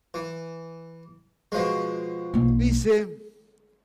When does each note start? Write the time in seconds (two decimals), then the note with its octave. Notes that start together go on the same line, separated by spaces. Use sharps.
0.14 E3
1.52 B2 F3 G#3
2.34 B1 A#3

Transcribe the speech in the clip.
Dice